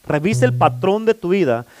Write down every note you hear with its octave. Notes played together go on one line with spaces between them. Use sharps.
B2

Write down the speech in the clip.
Revisa el patrón de tu vida